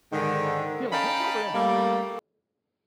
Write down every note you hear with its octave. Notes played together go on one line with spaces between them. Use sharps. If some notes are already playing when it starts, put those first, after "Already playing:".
G#2 D3 D#3
C#4 D#4 F5 G5 A5 B5
G3 A3 A#3